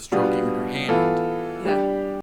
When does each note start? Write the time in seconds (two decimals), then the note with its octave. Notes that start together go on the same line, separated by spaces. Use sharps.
0.12 B2 G3 B3 D4 F4
0.89 E3 B3 F4 A4
1.65 G3 D4 G4